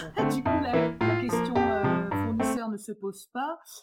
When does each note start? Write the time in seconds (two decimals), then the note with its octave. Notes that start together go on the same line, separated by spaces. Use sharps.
0.18 D3 A3 C4
0.45 F2 E4
0.73 E3 A#3 E4
1.01 A2 F4
1.29 F3 A#3
1.55 F2 G4
1.83 C3 F3
2.11 G2
2.40 A3 C4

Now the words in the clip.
du coup la, la question euh, fournisseur ne se pose pas.